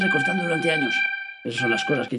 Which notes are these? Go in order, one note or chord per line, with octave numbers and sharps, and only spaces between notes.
G5
G5